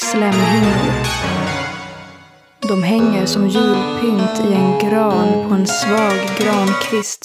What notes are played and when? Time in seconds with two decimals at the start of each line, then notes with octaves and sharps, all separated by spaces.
0.02 A#3 F4
0.31 A#2 A3 G#4 A#5 D7
0.61 C2 B2 G#3 A5
1.04 G5 G#5 C#6 D#6 F#6 G#6
1.21 F#2 D3 D#3 F#3 C#4
1.46 B4 F5 F#5
2.63 C#5
2.99 E2
3.55 B3
3.74 D3
4.19 A3
4.55 C#3
5.11 G#2
5.69 F5
5.82 C#4
5.97 D4
6.10 A#4
6.28 D3
6.41 B3
6.53 B4
6.67 C#4
6.84 B4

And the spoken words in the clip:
slemhinnor de hänger som julpynt i en gran på en svag grankvist